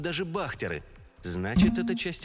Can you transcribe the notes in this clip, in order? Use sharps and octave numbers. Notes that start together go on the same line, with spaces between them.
F3
G#3
A#3